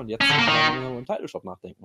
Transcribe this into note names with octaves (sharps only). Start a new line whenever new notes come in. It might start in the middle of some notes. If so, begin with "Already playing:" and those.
C#4
D3
A#3
D#3